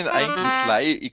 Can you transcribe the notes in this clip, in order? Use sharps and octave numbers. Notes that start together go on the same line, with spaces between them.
F4
A3
D4
F#3
C4